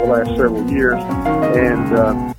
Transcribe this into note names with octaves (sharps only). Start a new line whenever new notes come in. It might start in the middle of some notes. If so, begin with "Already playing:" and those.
Already playing: A#2 F5
B3
A#2
F3
B3
G#3
D#5
F#3 F5
C#4
D#3 F5
C#3 D#5
C#3
C#2
B2
B2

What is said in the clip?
the last several years, and uh,